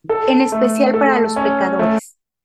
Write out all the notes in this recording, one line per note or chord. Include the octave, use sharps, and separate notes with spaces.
A4
A3
A4
C#4
A3